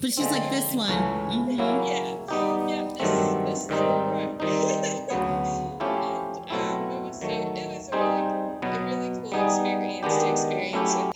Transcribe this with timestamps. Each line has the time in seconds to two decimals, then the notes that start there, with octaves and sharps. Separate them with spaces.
0.17 D3 F3 G#3 C4
0.88 C#2 C#3 E3 A3 C#4
1.58 C#3 F#3 A#3 C#4 E4
2.28 G3 B3 D#4 G4
3.00 G2 D#3 F#3 A3 C4
3.69 G#2 D#3 G3 C4 D#4
4.40 D#3 G3 C4 D#4
5.10 D2 C#3 F#3 B3
5.80 F3 A3 C#4 E4 G4
6.50 B2 F#3 A3 C4 E4
7.21 D#3 F#3 A3
7.92 G3 C4 D#4 G#4 C5
8.62 B2 F#3 B3
9.32 G3 B3 D#4 G#4
10.03 D#3 G#3 B3 D4 G4
10.73 F#3 A3 C#4 E4 G4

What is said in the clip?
but she's like this one. Mm-hmm. yeah, yeah. This this is the one. and um, it was so it was a really a really cool experience to experience with